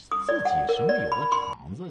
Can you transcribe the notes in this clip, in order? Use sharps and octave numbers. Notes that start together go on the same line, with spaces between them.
D#6
D5
F#5
A#4
D5
B5
C6